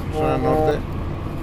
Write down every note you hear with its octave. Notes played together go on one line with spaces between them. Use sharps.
D#3
D#3